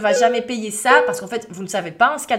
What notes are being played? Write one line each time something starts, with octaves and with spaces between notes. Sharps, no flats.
C#5
B4
B4